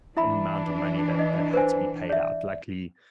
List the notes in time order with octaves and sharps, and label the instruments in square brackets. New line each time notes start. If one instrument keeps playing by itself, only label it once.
[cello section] E3 D4 [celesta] E4 E5 B5
[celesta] D#5
B4 C5 G#5
D5 E5